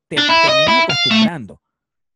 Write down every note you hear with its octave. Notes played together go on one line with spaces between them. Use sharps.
D4
E4
D#5
E4
F5
A3